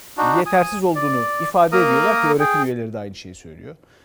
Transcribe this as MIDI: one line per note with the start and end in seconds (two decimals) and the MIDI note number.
0.18 0.40 62
0.18 0.40 63
0.18 0.40 66
0.46 0.78 80
0.46 0.78 87
0.95 1.49 74
1.72 2.32 58
1.72 2.32 70
1.72 2.32 82
1.72 2.32 87
2.40 2.62 68
2.40 2.62 79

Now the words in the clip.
yetersiz olduğunu ifade ediyorlar ki öğretim üyeleri de aynı şeyi söylüyor.